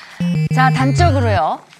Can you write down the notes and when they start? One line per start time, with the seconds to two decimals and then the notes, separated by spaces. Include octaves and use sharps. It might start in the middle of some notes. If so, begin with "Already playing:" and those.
0.20 F3
0.35 D#3
0.50 D#3
0.80 C#3
0.98 F2
1.09 G2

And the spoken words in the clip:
자, 단적으로요.